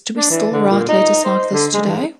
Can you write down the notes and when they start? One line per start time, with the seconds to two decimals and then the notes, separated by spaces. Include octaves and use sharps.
0.17 D4
0.30 E3
0.52 D3
0.71 A#2
0.89 D#4
1.24 C5
1.53 D3
1.74 G#3
1.86 E3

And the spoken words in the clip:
Do we still write letters like this today?